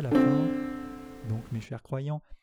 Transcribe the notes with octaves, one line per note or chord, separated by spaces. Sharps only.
D3 C4